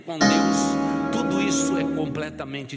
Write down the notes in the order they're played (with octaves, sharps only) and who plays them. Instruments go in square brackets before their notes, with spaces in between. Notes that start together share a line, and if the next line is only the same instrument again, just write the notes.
[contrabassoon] D#2 [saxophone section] E3 C#4 [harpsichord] G#3 D#4 F4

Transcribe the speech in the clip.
com Deus, tudo isso é completamente